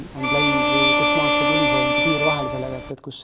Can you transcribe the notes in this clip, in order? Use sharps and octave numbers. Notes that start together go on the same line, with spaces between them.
D4 D6